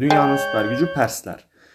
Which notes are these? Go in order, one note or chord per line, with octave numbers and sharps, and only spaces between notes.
G#3 C#5 G5 G6